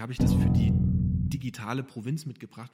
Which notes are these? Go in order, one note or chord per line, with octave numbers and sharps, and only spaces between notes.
F#1 E2 B2 B3